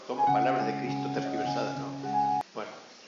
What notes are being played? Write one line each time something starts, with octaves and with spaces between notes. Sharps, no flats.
G#5
C#3 F#5
G#3
C#3
C#3 C#5
D#5
F#5
C#3 G#5
C#3
G#3 F#5
G#5
F#5